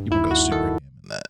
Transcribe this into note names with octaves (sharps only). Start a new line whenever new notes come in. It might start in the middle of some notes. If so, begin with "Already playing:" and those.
Already playing: G2
D#2 E4
D#2 F#4
D#3 A4